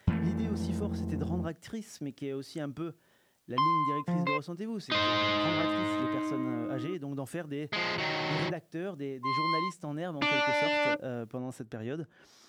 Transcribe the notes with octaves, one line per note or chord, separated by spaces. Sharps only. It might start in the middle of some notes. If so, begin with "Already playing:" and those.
F2 E3 G#3 A3
C6
F3
C5
D#4 C5
F3 G#3
D#3 F#3
C6
D4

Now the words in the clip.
L'idée aussi forte, c'était de rendre actrice, mais qui est aussi un peu la ligne directrice de Ressentez-vous, c'est de rendre actrice les personnes euh, âgées, et donc d'en faire des, rédacteurs, des, journalistes en herbe en quelque sorte euh, pendant cette période.